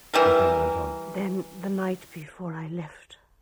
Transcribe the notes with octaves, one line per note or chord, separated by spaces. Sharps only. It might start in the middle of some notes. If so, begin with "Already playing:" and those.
E3 G3 A#4